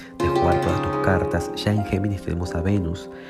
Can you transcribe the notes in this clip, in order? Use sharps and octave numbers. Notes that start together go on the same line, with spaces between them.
C#3 F4
G4
G#3
F4
C#4
C#3 D#4
G#3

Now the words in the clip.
de jugar todas tus cartas. Ya en Géminis tenemos a Venus,